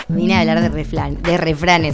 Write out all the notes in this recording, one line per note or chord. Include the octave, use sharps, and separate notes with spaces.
E3
G3
A3